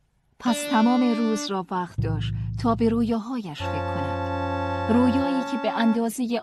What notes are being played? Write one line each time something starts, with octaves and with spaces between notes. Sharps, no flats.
D4
B1 A2 C#3 E3
F#2 F3 C#4 A5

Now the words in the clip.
پس تمام روز را وقت داشت تا به رویاهایش فکر کند. رویایی که به اندازه